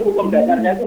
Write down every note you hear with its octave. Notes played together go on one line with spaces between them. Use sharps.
G3
A3
A#3
C4
A3
G3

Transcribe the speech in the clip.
hukum dasarnya itu